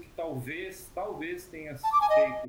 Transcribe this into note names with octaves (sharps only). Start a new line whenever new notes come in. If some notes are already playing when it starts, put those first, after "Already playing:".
A5
D6
G#5
D#5